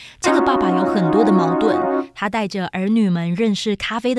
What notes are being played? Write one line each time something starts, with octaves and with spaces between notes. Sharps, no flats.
C#4 D#4 F4 F#4